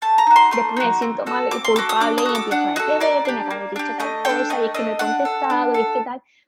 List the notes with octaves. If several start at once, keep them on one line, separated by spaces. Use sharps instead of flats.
A3 A5
A#5
D#4 F#4
C6
A3 C6
D#4 F#4
C4
F#4 A4
C4 D6
C6
F#4 A4 D6
D#6
D4 D6
D#6
F#4 A4
D6
D4 F#5
F#4 A4 D#5
A#3 D5
D4 G4
A#3
D4 G4
A3 D#5
D4 A4 G5
A3 D#5
D4 A4 D#5
D4 F#5
A4
D4
A4